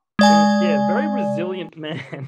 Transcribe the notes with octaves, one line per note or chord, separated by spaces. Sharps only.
G#3 D5 G#5